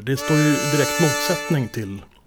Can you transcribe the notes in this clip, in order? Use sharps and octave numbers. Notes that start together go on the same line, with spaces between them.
D4 A4 D5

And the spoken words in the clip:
Det står ju direkt motsättning till